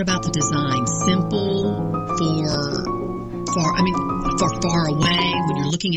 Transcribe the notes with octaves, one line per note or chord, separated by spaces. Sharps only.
A2 D6
F3
A2 D6
F3 D6
A2 D6
E3
A2 D6
E3
G#2
E3
G#2
E3
G#2 D#6
F3 D6
G#2
F3
A#2
F#3
A#2 C#6
F#3
A#2
F3
A#2 C#6
F3 C6
F#2 B5
C#3 F3 D6
F#2 D#6
C#3 F3 D6
A2 C#6
F3
A2
F3
F#2 C6
D3 F#3 B5
F#2 G#5
D3 F#3